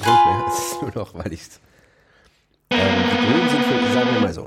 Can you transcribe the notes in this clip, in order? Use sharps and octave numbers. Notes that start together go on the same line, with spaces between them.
F4 B4 G#5
A#3 B3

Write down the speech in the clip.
Grund mehr. Es ist nur noch, weil ich ähm, die Grünen sind für, sagen wir mal so,